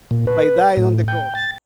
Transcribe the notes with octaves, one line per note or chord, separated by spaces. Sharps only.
A#2
B4
A2
G5
A6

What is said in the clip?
by dying on the cross